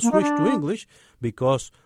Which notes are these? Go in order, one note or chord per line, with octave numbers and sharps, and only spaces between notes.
A#3
D#4
D4